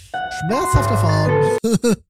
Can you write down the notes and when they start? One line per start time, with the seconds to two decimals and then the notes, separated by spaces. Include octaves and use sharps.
0.14 F#5
0.49 F#4 C6
0.74 G#1 F#4
1.09 A6
1.25 B3 A4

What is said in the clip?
schmerzhaft erfahren.